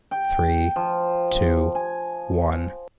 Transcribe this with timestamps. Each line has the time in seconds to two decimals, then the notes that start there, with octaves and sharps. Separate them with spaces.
0.11 G5
0.76 F3
1.75 G#5